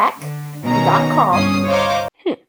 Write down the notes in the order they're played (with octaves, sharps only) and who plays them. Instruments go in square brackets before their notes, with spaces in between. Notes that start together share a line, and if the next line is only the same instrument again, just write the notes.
[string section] D3
B2 D#3 C#4 A#5
G1 C2 G2 C#4 D#6 C7
C5 C#5 D#5 F5 A#5 D6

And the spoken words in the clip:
WeBuyBlack.com. Hmm.